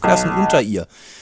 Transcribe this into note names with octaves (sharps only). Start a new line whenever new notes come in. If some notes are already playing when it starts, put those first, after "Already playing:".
B1